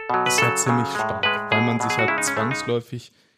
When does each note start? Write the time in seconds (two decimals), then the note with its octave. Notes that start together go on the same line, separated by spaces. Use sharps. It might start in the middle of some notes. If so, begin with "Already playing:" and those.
Already playing: A4
0.10 B2 F#3
0.26 B4
0.38 C#3 F#3 A4
0.66 C#3 F#3
0.95 A2 G#3
1.23 A2 G#3 B4
1.51 B2 F#3 G#4
1.80 B2 F#3
1.90 G#4
1.99 F#4
2.08 C#3 G#3 E4
2.18 D#4
2.28 C#4
2.37 C#3 G#3 A3
2.51 D#4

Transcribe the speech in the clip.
ist ja ziemlich stark, weil man sich ja zwangsläufig